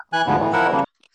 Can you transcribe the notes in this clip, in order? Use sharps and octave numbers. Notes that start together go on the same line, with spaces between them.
E3 G#5 F#6
D2 G#2 D3 F3 B3
A2 E3
F3 E4 A#4 F#5 E6
C#3 F3 G3 A#3